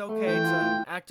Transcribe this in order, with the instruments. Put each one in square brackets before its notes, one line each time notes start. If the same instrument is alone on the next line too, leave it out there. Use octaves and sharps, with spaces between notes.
[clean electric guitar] A3
[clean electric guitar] E3 [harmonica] G5
[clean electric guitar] F4
A2